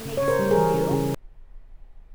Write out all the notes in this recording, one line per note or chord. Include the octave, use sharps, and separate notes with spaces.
C#3
C#3 C#5
A#4 C5
G3
G#4 A#4
E3
C#3
C#3